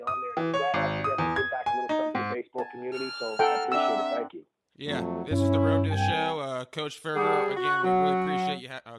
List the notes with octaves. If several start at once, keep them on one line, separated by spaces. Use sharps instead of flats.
D#6
E3
C#5
G#1
D#6
E2
G#6
G#5
D#4
G#2
G#5 A5
F6
A4 F#5 G5 A#5 C6
C4 D4 E5 E6
F2 F#3 A3
G2 C#4 E4
C2 G5 G#5
G3 G#4 F#5 A5 D#6
F#4 C#6 F#6
F#3 C#4 F#5